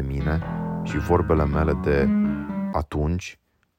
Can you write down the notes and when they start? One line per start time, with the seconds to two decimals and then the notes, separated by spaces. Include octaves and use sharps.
0.20 E3
0.41 E1
0.89 G#2
1.36 F#3
1.52 F#2
1.97 G#3
2.23 D2
2.49 G3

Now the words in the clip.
mine și vorbele mele de atunci,